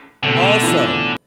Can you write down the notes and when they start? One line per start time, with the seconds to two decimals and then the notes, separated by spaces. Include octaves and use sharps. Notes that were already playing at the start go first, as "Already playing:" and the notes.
0.22 B2 D3 A3 C4
0.31 C3
0.40 D3
0.62 A2 E3 B3 D4 F4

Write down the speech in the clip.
Also,